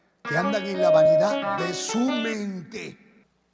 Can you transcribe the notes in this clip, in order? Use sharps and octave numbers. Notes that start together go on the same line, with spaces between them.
A#3
C#4
D#4
C#4
G3
F#4
A4
D4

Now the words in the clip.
que andan en la vanidad de su mente.